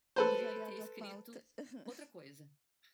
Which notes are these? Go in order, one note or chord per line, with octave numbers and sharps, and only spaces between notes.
A4 B4 C5